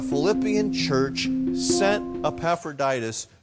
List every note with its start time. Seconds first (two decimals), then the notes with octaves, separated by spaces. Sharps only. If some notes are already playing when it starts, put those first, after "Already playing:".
Already playing: C4
0.12 F4
0.35 C4
0.57 E3
0.80 E3
1.02 E3
1.25 C4
1.47 F4
1.70 F4
1.92 F4
2.15 F4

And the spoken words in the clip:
Philippian church, sent Epaphroditus